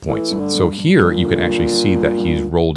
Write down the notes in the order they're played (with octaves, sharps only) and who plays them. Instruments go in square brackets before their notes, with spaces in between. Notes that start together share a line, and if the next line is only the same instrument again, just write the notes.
[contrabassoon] E3 [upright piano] A3
[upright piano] G2
[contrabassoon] D3
[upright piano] G2
G2
[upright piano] G2 [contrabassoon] A#2
[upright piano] D3
G2
G2
G2
G2